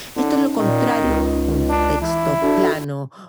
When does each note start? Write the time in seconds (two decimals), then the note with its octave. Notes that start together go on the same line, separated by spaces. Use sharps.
0.16 D3 C#4 D#4
0.58 A#2 D#3
0.98 C#2
1.69 D4
2.02 E3 E4
2.42 D4 F#4 A4